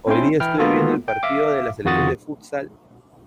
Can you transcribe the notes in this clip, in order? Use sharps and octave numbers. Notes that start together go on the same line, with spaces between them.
C4 C#4 D#4 E4 G5 C6
E3 E4 G5 F6
G#3 A#3 B3 F4 F#4 A4
G5
E5 F5 D6
F2 D#3 F4 F#4 D#6 A6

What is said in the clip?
Hoy día estuve viendo el partido de la selección de futsal,